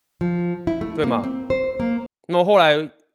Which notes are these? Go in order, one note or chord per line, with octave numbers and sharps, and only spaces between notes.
F3
E4
A3
A#3
C4
C5
A#3